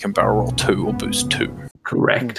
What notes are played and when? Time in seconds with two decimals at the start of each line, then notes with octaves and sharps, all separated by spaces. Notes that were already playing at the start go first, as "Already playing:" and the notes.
0.15 B1 A#2 B3
0.49 F1 F2 C#3 C#4
0.83 G#1 G#2 B3
1.18 F#1 F2 C#3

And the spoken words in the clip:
can barrel roll two or boost two. Correct.